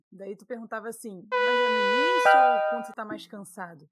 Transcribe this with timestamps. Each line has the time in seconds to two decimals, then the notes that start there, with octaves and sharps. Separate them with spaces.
1.33 B4
2.25 D#5 G5 F6